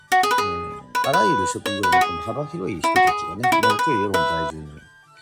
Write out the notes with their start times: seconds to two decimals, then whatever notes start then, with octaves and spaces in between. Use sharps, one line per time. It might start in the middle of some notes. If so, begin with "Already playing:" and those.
0.12 F#4
0.23 G#4
0.31 B4
0.38 G#4
0.95 B4
1.04 C#5
1.13 B4
1.66 C#5
1.83 B4
1.92 F#4
2.01 G#4
2.84 E4
2.96 F#4
3.07 G#4
3.43 F#4
3.52 E4
3.63 B4
3.70 G#4
3.79 B4
4.14 B4 E5